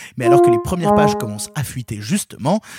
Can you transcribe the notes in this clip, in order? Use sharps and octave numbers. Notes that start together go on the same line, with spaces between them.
F4
G#3